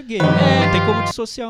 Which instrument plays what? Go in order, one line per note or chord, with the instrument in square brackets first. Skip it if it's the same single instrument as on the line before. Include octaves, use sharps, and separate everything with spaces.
[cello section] G2 G4 [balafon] D#3 F3 [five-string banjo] D#4 B4
[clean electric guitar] F4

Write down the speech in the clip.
gay. É. Não tem como dissociar